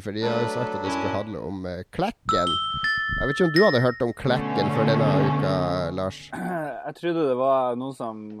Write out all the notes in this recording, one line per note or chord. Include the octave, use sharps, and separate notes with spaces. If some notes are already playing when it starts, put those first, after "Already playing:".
F#3 A3 D4 A4 B4
F#2 C#4 E4
E6
G7
A6
A#6
B2 D3 A3 C#4